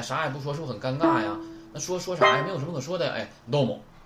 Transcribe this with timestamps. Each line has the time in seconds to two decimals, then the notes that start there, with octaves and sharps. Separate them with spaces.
1.03 E4
2.21 G4 D#5 E5 C6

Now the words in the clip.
啥也不说，是不是很尴尬呀？那说说啥呀？没有什么可说的，哎，多么，